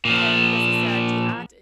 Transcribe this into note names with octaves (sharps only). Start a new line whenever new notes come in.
A#2 F3